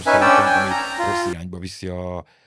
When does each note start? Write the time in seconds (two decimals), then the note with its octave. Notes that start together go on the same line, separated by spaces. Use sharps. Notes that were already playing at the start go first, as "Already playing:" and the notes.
0.06 C#4 D#4 B4 E5 G#5
0.21 C#4 D4 D5 G5 E6
0.46 G5 G#5
0.70 A#5
0.99 F4